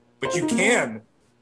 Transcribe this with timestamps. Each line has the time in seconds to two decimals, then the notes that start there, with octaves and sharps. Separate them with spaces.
0.25 C5
0.33 F4
0.42 D#4
0.51 A#3
0.59 C4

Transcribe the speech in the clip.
But you can